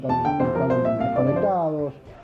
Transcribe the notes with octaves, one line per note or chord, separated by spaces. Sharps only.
E2 A5
D3 G5
E2 C5
F3 A#4
C2 C5
A#2 E5
C2 F5
G2 D5
D5
F3 C5